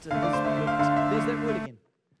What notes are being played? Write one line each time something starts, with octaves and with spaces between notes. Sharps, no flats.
D3 A3 F5
D5
C5
D3 A3 E5
E5
F5
D3 A3 F5
E5
D3 A3
A3